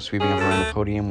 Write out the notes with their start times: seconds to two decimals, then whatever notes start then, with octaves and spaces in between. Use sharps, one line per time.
0.20 C#4 G#4
0.36 F#2
0.41 A4
0.50 A3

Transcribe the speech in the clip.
sweeping up around the podium